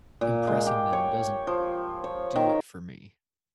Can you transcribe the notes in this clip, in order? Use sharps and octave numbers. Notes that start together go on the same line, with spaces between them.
A#2
G#3
G4
C#5
F3
C#5
D#3